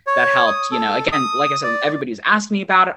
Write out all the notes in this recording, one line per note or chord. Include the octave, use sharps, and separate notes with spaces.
C#5
D#6
A4
D#6
D5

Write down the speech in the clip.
That helped. You know, again, like I said, everybody was asking me about it.